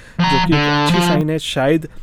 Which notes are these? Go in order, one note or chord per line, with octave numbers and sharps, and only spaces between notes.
F3 A#5
D3
F3 F4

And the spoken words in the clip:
جو کہ ایک اچھی سائن ہے۔ شاید